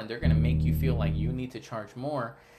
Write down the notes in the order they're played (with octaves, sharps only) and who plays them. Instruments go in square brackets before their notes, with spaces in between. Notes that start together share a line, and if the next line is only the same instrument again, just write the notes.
[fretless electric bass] D#1 D#2